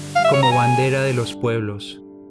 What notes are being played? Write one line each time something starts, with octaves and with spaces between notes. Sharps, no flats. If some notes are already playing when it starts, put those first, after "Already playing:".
F5
E5
C#5
A#5
G#5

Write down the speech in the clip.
como bandera de los pueblos